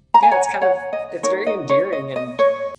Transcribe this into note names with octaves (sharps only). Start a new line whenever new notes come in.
A#5
G#5
C#5 F#5
C#5 F#5
D#5
D#4 F#4 A#4 C#5
D#5
C#5
D#5
D#5
C#5